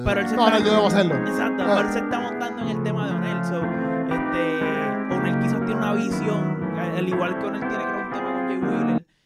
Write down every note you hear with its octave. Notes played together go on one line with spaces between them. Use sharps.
A#3 D4 F#4
F3 G#3 B3 D#4 G#4
C4 D#4 G#4 C#5
G#3 B3 D4 G4 A#4
B3 E4 G#4
C#3 F3 A3
F3 A3 C#4 F4
E3 A3 C4 F4
C4 D#4 G4 B4
G#3 C4 E4 G4
C#3 F#3 A#3 D#4 G4
F#3 A#3 C#4
D#3 F#3 B3 E4
E3 A3 C#4
G3 C4 E4 A4 C#5
B3 E4 G4 C5
C4 F4 G#4
D3 F#3 A#3 D#4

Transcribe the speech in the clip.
pero él se no, está- no, yo debo hacerlo. Exacto, Ah. pero él se está montando en el tema de Onel. So, este, Onel quizás tiene una visión, eh, al igual que Onel tiene creo un tema con Jay Wheeler,